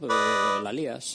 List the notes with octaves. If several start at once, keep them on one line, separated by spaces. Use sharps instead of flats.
B4 D5 D#5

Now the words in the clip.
eh, la lías.